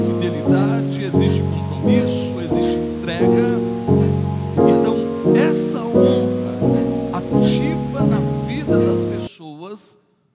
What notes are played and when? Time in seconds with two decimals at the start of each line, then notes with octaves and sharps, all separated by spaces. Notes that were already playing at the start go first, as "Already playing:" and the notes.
Already playing: G#2 F3 A#3
0.45 C#3 F#3 C#4
1.13 F#2 C#3 G#3
1.82 G#2 D#3 G#3 B3 D#4
2.50 D#2 D#3 A#3 F4
3.19 A#2 F#3 A#3 D#4 F#4
3.88 F#2 C#3 G#3
4.56 D#3 A#3 C#4 F4 G#4
5.24 D#3 F#3 A#3 D#4
5.93 G#2 F#3 B3 F#4 C#5
6.61 B1 B2 A#3 C#4
7.30 C#2 C#3 G#3 B3
7.99 D#2 C#3 G#3 C#4
8.67 G#2 F3 A#3 D#4 A#4